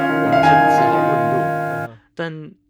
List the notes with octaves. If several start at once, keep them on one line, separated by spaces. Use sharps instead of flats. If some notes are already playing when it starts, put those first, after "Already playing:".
Already playing: C#4 F4 F5
D#3
D#3
F5
D#3 G#5
D#3
F4
D#3